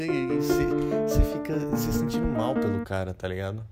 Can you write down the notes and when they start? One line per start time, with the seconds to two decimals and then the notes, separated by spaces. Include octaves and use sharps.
0.08 F4
0.29 D3
0.49 F4
0.70 D3
0.91 A3
1.11 D4
1.32 D4
1.53 D3
1.72 A#2
1.94 A#3
2.14 A#3
2.35 D#4
2.56 A#3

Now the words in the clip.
você fica se sentindo mal pelo cara, tá ligado?